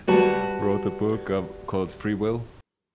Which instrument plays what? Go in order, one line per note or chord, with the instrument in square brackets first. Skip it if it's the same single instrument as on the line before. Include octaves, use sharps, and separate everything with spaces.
[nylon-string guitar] G3 F#4 B4 A5